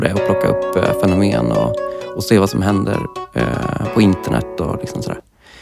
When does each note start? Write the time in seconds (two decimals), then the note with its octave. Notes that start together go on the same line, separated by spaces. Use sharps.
0.16 B2 F#3 C#4 D5
0.62 C#5
0.85 D5
1.08 E5
1.32 D5
1.55 D5
1.77 C#5
2.01 B4
2.47 G#4
2.69 F#4
2.93 E4
3.16 F#4
3.40 F#4
3.54 G#4
3.62 F#4
3.85 A2 F#3 B3 E4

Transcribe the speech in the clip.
det och plocka upp eh, fenomen och, och se vad som händer eh, på internet och liksom sådär.